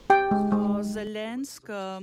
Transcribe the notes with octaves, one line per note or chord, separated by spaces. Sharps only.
G4 G5
G#3
G#3